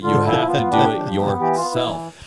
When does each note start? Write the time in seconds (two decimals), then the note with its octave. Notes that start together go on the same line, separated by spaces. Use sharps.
0.03 D3 F4
0.26 F3 E4
0.48 B3 F4
0.71 D4 G4
0.94 F3
1.18 B3
1.40 E3 G4
1.57 F4
1.63 B3
1.74 E4
1.86 E3